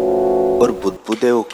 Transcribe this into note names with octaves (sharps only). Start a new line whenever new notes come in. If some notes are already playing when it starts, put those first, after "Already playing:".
Already playing: F3 A3 C#4 F#4 B4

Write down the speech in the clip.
और बुदबुदे